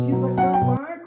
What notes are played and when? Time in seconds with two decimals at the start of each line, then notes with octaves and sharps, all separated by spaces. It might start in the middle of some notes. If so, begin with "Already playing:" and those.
Already playing: B2
0.12 F#3
0.37 F#3 F#5
0.54 G5
0.61 B2